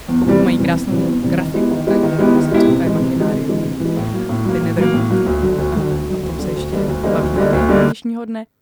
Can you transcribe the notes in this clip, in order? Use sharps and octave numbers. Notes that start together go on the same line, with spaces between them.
E2
C3 E3 G3
E2
C3 E3 G3
E2
C3 E3 G3
E2
C3 E3 G3
D#3
G#3 B3 E4 G4
D#3
G#3 B3 E4 G4
D#3
G#3 B3 E4 G4
D#3
G#3 B3 E4 G4
C3
E3 G#3
C3
E3 G#3
C3
E3 G#3
C3
E3 G#3
A2
F#3 A#3
A2
F#3 A#3
A2
F#3 A#3
A2
F#3 A#3
D2
D3 F#3
D2
D3 F#3
D2
D3 F#3
D2
D3 F#3
D2
D3 G3 A#3 D#4
D2
D3 G3 A#3 D#4
D2
D3 G3 A#3 D#4
D2
D3 G3 A#3 D#4